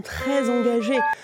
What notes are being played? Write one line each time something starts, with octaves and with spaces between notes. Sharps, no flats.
C4
D5
A5 G#6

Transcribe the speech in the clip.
très engagés